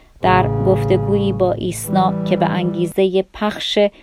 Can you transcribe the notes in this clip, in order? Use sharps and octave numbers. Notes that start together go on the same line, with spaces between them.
A1 C#3
E3 G3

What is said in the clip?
در گفتگویی با ایسنا که به انگیزه پخش